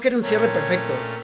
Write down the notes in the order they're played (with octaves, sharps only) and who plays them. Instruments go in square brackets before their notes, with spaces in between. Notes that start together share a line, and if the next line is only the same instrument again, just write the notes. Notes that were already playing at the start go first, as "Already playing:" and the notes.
[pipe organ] A#2 A3 C#4 [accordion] C4 A#4 [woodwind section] C#5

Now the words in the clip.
que era un cierre perfecto,